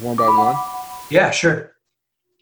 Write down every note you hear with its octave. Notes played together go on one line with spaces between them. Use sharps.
D6
B5
F#5